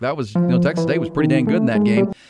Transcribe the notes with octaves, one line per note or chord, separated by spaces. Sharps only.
F3
E3
D#3
A3
G#3
G3